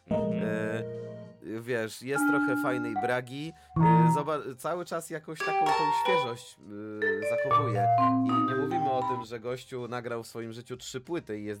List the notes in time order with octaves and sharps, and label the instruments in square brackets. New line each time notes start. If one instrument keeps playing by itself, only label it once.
[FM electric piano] A#2 F3 G#3 A3 A#4 D#5
[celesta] D4 G#5 F6
F#5
[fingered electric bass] E3 [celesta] A#5 C#6
[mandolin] G4 [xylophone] G#6
[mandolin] A#4 A5 [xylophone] C#6
[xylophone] B4 G5 B5
[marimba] A4
D5
A6
A#2
F5
C4
D#4
G4
G5
B5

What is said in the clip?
Mhm. Wiesz, jest trochę fajnej bragi. Y, zobacz, cały czas jakąś taką tą świeżość y, zachowuje. I nie mówimy o tym, że gościu nagrał w swoim życiu trzy płyty i jest